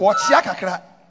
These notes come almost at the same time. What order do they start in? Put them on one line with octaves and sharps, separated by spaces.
E6 F#6 A#5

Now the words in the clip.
wɔ- wɔkyea kakra